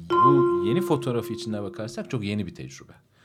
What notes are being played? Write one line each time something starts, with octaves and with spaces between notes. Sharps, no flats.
F4 C6